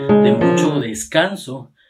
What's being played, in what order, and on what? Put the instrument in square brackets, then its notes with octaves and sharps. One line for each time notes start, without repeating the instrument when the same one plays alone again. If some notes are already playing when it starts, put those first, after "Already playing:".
Already playing: [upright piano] C#3
[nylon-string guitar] G#3 [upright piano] D#4
[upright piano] F#3
[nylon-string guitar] F3 [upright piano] A#3
[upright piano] D3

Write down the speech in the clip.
de mucho descanso,